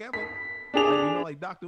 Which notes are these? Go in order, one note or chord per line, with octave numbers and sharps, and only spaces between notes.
B6
D4 G#4 F7